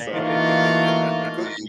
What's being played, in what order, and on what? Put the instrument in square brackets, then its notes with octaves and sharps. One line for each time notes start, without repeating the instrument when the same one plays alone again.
[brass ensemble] E3 A3 A#3 D#4 F4 F#4